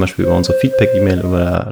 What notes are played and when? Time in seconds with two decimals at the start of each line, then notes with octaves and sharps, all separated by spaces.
0.22 C5
0.45 C5
0.70 C5
1.16 D#5